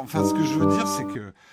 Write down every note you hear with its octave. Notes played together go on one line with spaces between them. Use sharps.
G2 D#4
G2 D4